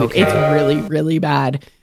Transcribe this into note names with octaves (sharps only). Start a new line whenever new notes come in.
D#3
B2
C#3
D#3